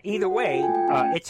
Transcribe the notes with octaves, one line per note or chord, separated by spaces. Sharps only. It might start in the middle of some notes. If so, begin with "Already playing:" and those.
F#4
F#5
A4
G5
F4 G5
G#5
A3
G5
C#4 G#5
G5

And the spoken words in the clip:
either way, uh, it's